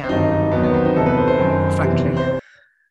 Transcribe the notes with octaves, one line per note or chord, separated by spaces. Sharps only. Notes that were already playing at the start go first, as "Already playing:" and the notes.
C4
G2 D#3 F#3 D#4
D#4
E2 D#3 F#3 B3
B3
C4
D#4
E2 C3 E3 A4
B4
C5
C5
F#2 D#3 F#3
E2 C3 E3
C5